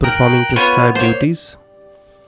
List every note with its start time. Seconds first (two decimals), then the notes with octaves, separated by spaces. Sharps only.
0.04 A#4 G5 A#5 F#6
0.56 B3 F4 B4 C#5
0.95 A#3 C5 C#5